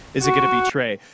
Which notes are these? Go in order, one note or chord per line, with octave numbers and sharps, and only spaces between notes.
F#4